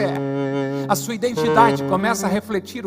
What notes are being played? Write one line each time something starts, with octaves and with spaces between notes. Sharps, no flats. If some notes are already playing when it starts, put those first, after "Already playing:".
Already playing: C#3
D#3
D#3
C#3
C#3
G3
G3